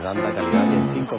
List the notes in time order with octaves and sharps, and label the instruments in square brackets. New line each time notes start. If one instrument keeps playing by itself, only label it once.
[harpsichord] A2 F3
A#3 C4 E4
[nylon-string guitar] A3 B3 C#4
[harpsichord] C#2 B5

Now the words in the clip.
tanta calidad que en cinco